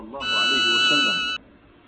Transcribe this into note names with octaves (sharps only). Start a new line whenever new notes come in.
E6 F#6